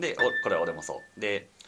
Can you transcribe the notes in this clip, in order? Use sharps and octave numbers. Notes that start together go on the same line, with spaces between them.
A6